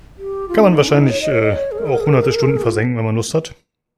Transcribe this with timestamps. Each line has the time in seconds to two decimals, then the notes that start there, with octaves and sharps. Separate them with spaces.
0.18 G4
0.49 F4
0.59 C#4
0.64 D#4
0.80 C#4
0.89 F4
0.95 D#4
1.10 C#5
1.22 D#5
1.31 C#5
1.42 D#5
1.53 C#5
1.72 G#4
1.78 A#4
1.86 G#4
1.92 A#4
2.00 G#4
2.06 A#4
2.14 G#4
2.21 A#4
2.28 G#4
2.35 A#4
2.42 G#4
2.49 A#4
2.56 G#4
2.64 F4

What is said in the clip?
kann man wahrscheinlich äh, auch hunderte Stunden versenken, wenn man Lust hat.